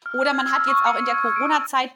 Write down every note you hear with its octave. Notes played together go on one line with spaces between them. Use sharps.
F6
G#6
E6
C#6
C#7
G#6
D7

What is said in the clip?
Oder man hat jetzt auch in der Corona-Zeit